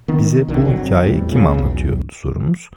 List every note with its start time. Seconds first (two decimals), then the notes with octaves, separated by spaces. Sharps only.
0.08 D#3 B3 D4
0.48 B1 D3 D#3
0.65 G1 F#3 C4
1.07 E2 A2 G3
1.28 A#2 C#3
1.54 B1 E2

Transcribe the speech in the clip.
Bize bu hikayeyi kim anlatıyordu sorumuz.